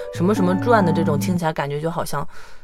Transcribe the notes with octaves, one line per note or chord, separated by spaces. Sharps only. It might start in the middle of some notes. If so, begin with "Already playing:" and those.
Already playing: B4 D5
A2
C#4 F#5 A5
A2
G3
A2